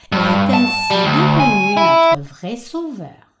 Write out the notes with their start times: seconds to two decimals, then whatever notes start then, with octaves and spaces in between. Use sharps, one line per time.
0.12 G2
0.54 A5
0.91 G3
1.05 D2
1.40 G#5
1.77 E4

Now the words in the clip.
et est ainsi devenu notre vrai sauveur.